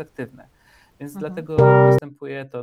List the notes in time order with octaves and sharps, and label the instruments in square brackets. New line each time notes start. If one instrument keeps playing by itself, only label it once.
[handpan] C3 A#4 [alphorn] G3